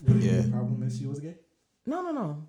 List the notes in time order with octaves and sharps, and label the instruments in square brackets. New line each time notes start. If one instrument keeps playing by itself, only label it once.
[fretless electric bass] B2 F3 G#3 A3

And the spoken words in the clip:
Would it Yeah. be a problem if she was gay? No, no, no.